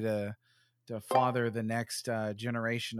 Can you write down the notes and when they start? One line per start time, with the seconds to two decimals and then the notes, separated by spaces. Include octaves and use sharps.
1.11 C5 G5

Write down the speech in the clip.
to to father the next uh, generation